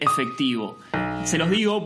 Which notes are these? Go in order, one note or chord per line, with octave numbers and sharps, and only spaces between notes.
D#6
B1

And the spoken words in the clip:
efectivo. Se los digo